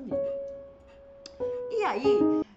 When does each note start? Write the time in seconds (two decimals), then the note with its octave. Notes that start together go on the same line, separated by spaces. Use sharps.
0.11 C#5
1.40 B4
2.04 G#4
2.20 D#4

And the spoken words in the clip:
vida. E aí,